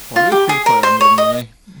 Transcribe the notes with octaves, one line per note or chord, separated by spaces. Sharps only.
F4
G4
G#4
A#4
C5
C#5
D#5